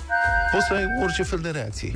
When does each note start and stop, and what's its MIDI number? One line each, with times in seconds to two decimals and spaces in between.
0.09 0.70 77
0.09 0.70 82
0.09 0.70 90
0.09 0.70 91
0.74 1.21 78
0.74 1.21 91